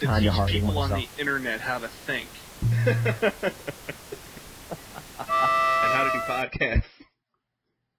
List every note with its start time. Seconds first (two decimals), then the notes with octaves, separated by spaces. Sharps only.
0.10 A1 F#2
2.62 A#2 A3
5.30 E5 D6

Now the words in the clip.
to Tanya teach people on the internet how to think. and how to do podcasts.